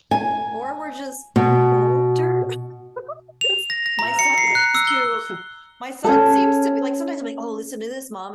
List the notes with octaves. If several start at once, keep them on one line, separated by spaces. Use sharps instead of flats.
G#5
B2
F7
A#6
A#6
A#5
C#7
C7
F#6
E6
G7
C#4 A4